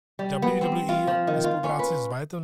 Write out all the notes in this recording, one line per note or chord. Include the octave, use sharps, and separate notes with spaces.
G3
B3
C4
F4
F3
D#3
F4
C#4
B4